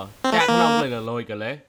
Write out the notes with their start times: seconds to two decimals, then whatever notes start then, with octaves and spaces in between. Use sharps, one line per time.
0.24 C4
0.32 A3
0.40 B4
0.48 A#3